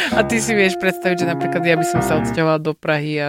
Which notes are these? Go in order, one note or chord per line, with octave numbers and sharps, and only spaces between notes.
C#2
C#2
F4
F4
F4
F4
C#3
F4
F4
F4
C2
A#2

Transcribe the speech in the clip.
A ty si vieš predstaviť, že napríklad ja by som sa odsťahovala do Prahy a